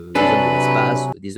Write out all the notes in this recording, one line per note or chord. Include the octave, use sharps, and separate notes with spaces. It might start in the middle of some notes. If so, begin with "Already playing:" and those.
C3 F#3 D4 A4 B4 G#5 F#7